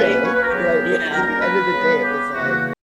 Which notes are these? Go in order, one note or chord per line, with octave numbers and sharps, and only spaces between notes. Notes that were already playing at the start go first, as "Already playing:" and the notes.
Already playing: B2 F#3 A#3 C#4 B4
C#5
B4
A#4
C#3 F#3 B3 G4
B2 G3 A#3 C#4 A#4
A#4
B4
C#3 G3 B3
G4
E2 C#3 E3 A#3 F#4